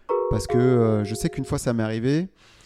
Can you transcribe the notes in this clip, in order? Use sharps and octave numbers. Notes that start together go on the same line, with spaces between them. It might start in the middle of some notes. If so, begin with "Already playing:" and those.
F#4 G#4 A#4 B4 A#5 C#6
F#4 G#4 F5